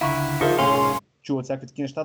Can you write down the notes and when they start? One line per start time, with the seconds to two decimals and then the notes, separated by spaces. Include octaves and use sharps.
0.01 C#2 D3 E4 F5 A#5 C#6
0.41 F3 D#4 G#4 A#4 E5
0.59 B1 C3 C#4 F5 C6